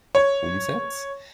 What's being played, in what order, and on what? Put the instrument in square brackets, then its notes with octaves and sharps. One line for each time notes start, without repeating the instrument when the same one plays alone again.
[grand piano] C#5